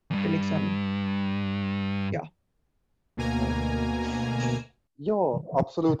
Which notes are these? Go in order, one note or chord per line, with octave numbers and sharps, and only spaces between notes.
E2 G2
D2 B2 A#3 G#5 A#5